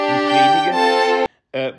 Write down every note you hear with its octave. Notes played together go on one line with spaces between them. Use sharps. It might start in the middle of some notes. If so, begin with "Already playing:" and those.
Already playing: D4 G4
G5
C4 F4 A4 A5